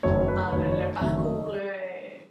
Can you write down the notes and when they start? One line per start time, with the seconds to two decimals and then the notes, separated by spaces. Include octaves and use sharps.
0.03 F#1 F#2 D#3 F#3 A3 C#5
0.28 B4
0.52 F#1 F#2 D#3 F#3 A3 C#5
0.72 C#5
0.76 D5
1.01 F#1 F#2 D#3 F#3 A3 E5
1.25 D#5